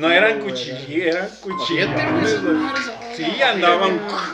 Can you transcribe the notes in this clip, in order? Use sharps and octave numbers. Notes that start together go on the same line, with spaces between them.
C6
D3
B1
G#1
G6
G#2
C#6
F6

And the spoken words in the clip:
No eran cuchillos, eran cuchillones. Sí, no, andaban.